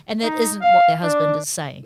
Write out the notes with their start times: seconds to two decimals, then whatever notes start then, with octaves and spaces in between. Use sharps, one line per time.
0.23 D#4
0.61 F5
1.03 D4